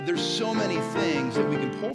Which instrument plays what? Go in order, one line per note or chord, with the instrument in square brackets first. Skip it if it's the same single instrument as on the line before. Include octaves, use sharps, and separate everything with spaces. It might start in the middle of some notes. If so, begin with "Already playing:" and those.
Already playing: [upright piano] G4
D3 F3 A#3
C3 E3 A3 C4 A4
A3 A4
A2 E3 G3 A#3 A#4
A#3 A#4
D3 G3 A3 C4 A4
G4